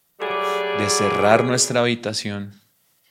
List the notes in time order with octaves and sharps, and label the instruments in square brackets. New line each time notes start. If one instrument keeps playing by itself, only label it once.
[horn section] F#3 G3 A3 G#4 D5